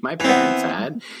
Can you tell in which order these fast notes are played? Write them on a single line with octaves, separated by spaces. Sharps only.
E3 C4 B3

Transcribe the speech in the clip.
my parents had.